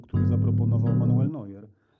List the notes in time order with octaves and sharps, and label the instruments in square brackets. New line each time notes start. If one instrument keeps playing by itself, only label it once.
[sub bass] G2 [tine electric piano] D3 F#3 B3
[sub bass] G#2
A2
[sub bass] A#2 [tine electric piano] D3 F#3 B3